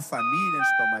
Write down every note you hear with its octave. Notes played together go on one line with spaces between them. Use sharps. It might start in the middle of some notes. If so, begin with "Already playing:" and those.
D#6
G5